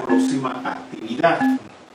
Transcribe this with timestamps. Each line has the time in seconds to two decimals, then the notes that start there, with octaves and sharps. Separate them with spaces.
0.09 C4
1.41 C4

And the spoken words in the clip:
próxima actividad.